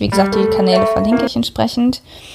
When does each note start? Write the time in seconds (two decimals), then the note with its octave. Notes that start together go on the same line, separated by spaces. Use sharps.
0.12 G3
0.32 A3 A#4
0.72 E5 G5 A#5 C#6
1.11 A#3 E4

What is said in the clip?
Wie gesagt, die Kanäle verlinke ich entsprechend.